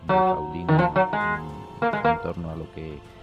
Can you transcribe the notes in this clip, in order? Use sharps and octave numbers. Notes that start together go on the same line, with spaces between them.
F#3
D#3
F3
F#3
G#3
A#3
G#3
A#3